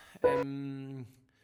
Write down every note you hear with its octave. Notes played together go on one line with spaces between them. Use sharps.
B4